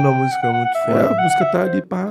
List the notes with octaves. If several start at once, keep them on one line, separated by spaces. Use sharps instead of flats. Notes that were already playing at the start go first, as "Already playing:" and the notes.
Already playing: G5
F#5
F#5
F#5
F#5
E5
F#5
F#5
E5
C5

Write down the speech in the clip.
da música é muito É, a música tá ali, pá.